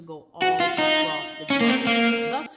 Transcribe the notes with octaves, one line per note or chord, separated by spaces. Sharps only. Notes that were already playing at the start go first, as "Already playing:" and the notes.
F#4
F4
D#4
C#4
A#3
C4
A#3